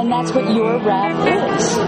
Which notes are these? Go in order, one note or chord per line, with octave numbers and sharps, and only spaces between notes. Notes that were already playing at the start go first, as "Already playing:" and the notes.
E3
G3
E3
B3
E3 E4
A#3 F#4
E3 G4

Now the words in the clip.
And that's what your rap is.